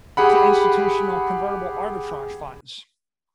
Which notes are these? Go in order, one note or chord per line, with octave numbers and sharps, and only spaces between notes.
G4 G#4 F#5 B5